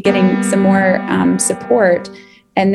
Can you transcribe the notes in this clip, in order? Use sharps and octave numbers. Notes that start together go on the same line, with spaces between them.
G3 A#3 B3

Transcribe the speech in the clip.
getting some more um, support. And